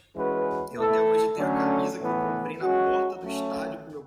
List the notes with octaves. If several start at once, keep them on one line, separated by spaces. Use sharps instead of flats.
E3 G#3 C#4 F#4 B4
A3 E4 A4
D3 F#3 A3 C#4
A2 E3 B3
G#3 C#4 F#4
F#3 A3 C#4